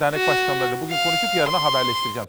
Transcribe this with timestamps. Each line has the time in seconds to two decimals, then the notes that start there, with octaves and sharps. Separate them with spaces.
0.14 F#4
0.91 F5
1.49 C6